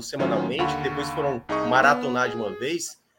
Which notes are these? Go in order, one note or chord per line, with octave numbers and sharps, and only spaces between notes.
A2 D#3 F#3 C#4 F4
D#2 D3 F5 F#5 B5 C#6
C2 D#4 G#4 D#5 C#6 D#6
B3
G#4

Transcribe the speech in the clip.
semanalmente, depois foram maratonar de uma vez,